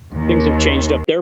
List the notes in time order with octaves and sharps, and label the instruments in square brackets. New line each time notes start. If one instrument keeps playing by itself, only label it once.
[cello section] D#2